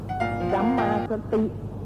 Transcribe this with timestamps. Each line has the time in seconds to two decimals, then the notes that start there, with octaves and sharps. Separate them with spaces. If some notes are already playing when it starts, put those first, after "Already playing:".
0.09 F#5
0.20 A#2 F5
0.40 F3
0.49 F#5
0.59 A#3
0.77 A#2 G5